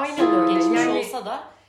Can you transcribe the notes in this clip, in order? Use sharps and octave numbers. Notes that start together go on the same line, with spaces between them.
E4 F4 G#4 A4
D#5 F#5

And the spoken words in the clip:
Aynen öyle. Geçmiş Yani- olsa da